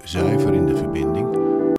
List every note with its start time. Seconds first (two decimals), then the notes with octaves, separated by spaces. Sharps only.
0.16 C#3 E3 G3 D4
0.44 C#3 E3 G3 D4
0.74 E3 A3 E4 G4
1.02 E3 A3 E4 G4
1.30 E3 B3 D4 G4
1.59 E3 B3 D4 G4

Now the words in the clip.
zuiver in de verbinding,